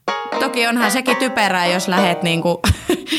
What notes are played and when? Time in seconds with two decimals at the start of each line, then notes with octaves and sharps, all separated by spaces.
0.08 G#4 A#4 C#5
0.32 A#3 C4 D#4
0.80 B3 G4 F5
1.07 C4 G4 C#5 A#5
1.65 F#3 G3 E4
1.97 D#3 D5 F#5 G5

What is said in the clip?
toki onhan sekin typerää, jos lähet niin kuin